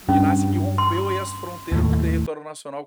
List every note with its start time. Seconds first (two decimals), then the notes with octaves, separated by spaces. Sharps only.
0.09 G2 C#4
0.78 C6
1.72 D#2 A2